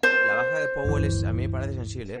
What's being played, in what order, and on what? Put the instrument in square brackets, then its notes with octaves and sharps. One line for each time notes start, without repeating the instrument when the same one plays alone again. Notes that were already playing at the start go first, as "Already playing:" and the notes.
[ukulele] C5
[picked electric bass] D1 G1 E3